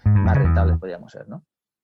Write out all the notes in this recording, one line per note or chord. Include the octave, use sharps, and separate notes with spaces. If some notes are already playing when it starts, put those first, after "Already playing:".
G#2
G2
F2
C#3
E2